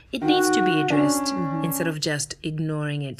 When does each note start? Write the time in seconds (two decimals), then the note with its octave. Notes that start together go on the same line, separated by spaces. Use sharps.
0.22 D#3 F#4
0.90 C#4 D4